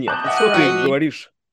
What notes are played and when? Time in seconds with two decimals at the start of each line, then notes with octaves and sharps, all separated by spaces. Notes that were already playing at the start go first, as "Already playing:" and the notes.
0.08 A5 D6 D#6 F#6 G6
0.24 D#5 E5 F#5
0.37 F#6 D#7 F#7
0.54 F#4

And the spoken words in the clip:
нет. Вот что Try ты me. говоришь?